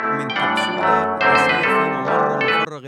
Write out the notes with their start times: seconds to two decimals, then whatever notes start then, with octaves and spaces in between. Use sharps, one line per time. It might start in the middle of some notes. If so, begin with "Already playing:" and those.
Already playing: B2 A3 C4 E4
0.30 G5
0.36 A2 E3 G3 D4 F#5
0.57 D5
0.78 F#2 F#3 A3
1.21 F#2 D3 A3 C4 E4 C5
1.35 C5
1.49 B4
1.63 C2 C3 G3 C4 A4
2.05 D2 C3 E3 G3 B3
2.41 A4
2.48 E3 A3 B4